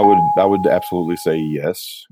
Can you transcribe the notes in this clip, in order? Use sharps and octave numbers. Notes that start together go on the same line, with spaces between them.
G#5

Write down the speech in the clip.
would I would absolutely say yes